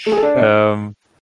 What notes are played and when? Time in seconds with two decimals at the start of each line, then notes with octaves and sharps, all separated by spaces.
0.06 A3
0.12 G#4
0.17 A4
0.23 D4